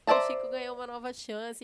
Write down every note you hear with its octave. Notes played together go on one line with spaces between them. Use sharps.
C5 D5 E5 A5 A#5